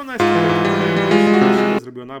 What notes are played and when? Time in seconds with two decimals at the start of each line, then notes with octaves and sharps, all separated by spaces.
0.20 G#2 F4
0.35 E3
0.49 G#2
0.65 G3
0.81 E3
0.96 G3
1.11 G#3 F4
1.27 G#3
1.34 F#4
1.41 C3
1.57 G#3